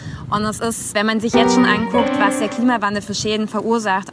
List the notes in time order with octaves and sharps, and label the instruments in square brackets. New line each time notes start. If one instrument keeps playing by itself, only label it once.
[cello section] F#3 A#4 [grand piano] B3 G4
[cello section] B3 C4 D4 [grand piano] C#5 F#7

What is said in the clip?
Und es ist, wenn man sich jetzt schon anguckt, was der Klimawandel für Schäden verursacht,